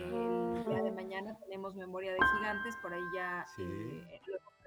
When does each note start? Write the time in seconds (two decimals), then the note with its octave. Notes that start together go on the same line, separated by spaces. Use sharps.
0.10 A#3
0.65 A3
2.19 C6 G6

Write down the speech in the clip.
El día de mañana tenemos Memoria de Gigantes, por ahí ya eh, lo